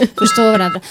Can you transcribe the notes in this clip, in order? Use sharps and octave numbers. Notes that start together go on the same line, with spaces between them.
E6 G#6 C7 F7